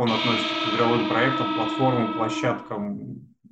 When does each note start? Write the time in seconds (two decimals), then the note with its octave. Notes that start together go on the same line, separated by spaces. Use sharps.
0.08 D#4 E4